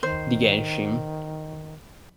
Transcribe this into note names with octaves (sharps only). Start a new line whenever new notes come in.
D#3 C5